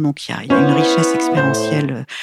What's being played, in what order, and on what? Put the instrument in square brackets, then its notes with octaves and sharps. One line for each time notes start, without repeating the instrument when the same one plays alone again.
[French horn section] B3 E4 [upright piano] C#4 C5
[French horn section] A2 [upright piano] C5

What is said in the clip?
Donc il y a, il y a une richesse expérientielle euh,